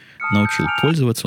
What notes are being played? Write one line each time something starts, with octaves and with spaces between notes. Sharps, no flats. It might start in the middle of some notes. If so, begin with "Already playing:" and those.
A5 D#6 F6 C#7
A5 E6 G6
G#5 A#5 D6 F6 D7 F7
F7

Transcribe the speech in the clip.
Научил пользоваться.